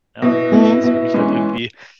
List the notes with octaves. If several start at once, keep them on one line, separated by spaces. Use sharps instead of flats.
B2 B3 E4
B2 B3 E4
B2 B3 E4
G#2 E3 C#4 E4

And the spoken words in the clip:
Ja, Mhm. das für mich halt irgendwie